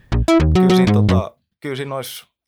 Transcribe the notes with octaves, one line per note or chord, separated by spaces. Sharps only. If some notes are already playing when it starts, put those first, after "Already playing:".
A#1
E4
D#2
F#3
F#3
G#2
F#2